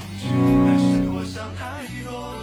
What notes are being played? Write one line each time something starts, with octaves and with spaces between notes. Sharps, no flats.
B2 F#3 C#4